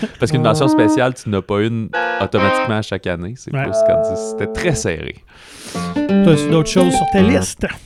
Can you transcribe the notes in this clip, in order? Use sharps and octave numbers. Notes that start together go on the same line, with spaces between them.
D#3
D#4
F3 A#3 B4 G#5
C4 D#4
A2
F2
D4
G3
D3
A3
C4
G5
F#2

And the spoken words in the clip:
Parce qu'une mention spéciale, tu n'as pas une automatiquement à chaque année. C'est Ouais. plus quand c'était très serré. Toi, as-tu d'autres choses sur ta liste?